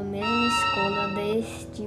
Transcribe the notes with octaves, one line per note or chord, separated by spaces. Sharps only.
A#5 E6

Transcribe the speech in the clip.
mesma escola desde